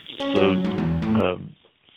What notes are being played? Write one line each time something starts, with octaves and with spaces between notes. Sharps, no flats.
C#4
F#3
G#2
E2
A2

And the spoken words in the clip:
So um,